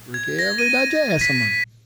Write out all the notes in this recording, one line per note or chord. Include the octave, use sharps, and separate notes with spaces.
G#6
A#6
D#7
B6